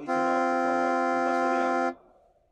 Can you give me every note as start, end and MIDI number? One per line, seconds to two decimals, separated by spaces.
0.08 1.88 60
0.08 1.88 65